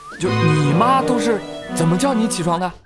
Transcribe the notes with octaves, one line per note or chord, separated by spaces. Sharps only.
A1 B3 F#4 B4 C6 D#6
F3 G3 A#3 B3
D#3 B3 D4 A#4
E5
F#3 B3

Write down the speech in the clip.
就是你妈都是怎么叫你起床的？